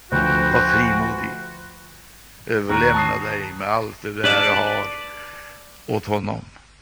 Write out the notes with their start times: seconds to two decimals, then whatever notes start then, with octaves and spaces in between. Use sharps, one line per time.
0.12 D2 F3 F#4 B4 C5 G5
2.69 D#2 F#4 A#5
2.94 A5 D#6 C7
4.24 B4 D5 A5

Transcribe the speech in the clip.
Var frimodig. Överlämna dig med allt det du har åt honom.